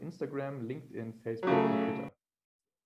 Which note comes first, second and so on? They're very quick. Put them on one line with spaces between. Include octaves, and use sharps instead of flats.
F#3 C#3 A3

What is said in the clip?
Instagram, LinkedIn, Facebook und Twitter.